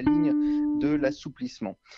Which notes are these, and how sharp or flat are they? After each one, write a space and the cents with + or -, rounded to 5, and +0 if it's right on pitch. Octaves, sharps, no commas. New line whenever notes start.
D4 +20